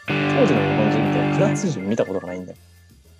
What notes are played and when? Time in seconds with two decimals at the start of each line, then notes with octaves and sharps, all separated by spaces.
0.10 D3 G3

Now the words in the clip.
当時の日本人ってフランス人見たことがないんだよ。